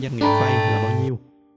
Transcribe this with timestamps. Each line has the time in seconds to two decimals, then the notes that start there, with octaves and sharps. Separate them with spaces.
0.21 G#2 A3 D4 A4 G5 A#5 B5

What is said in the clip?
doanh nghiệp vay là bao nhiêu